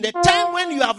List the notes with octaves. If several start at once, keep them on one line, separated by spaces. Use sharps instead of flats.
F4